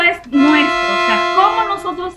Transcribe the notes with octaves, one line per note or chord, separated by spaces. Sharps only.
F4 E5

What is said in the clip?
es nuestro. O sea, cómo nosotros